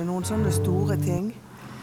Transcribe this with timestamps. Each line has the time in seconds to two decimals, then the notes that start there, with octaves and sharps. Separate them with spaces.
0.22 F#2
0.30 F2
0.38 D3
0.46 G2